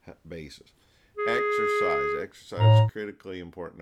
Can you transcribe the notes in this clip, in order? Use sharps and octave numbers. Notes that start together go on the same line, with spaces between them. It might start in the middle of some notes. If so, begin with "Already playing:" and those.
G#4
A2 A#5